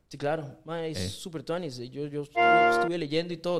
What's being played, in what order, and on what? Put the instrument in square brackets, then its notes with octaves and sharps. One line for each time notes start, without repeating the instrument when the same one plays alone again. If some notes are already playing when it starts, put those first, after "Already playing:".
[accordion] D#2 F4 A#4 [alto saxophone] F5